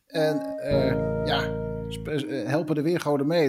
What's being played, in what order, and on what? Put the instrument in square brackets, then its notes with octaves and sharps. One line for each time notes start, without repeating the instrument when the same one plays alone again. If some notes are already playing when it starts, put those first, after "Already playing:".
[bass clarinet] C#4 [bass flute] D#5
[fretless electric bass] A1 C#3 [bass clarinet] A#4
[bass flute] D#4